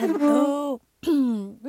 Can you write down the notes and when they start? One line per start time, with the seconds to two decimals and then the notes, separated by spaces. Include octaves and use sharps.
0.01 G4
0.07 E4
0.13 G#4
0.18 D4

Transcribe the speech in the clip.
Hello.